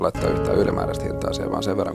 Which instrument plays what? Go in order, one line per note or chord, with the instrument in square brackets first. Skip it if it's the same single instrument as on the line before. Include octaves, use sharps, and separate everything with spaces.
[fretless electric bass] A1 D#2 [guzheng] G#3 A4 C5 [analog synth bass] C#4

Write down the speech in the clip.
laittaa yhtään ylimääräistä hintaa siihen, vaan sen verran,